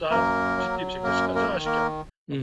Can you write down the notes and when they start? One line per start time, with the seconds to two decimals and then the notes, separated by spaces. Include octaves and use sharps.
0.11 F#2 A#3 A#4
0.57 F#3
1.03 F#2 A#3 A#4
1.35 A#3 A#4
1.50 D#3
1.65 A#3 A#4